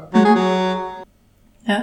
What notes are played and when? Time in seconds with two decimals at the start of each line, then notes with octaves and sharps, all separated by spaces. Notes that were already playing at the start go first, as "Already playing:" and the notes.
0.14 F#3
0.24 G#4
0.35 F#3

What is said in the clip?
Mm. Ja.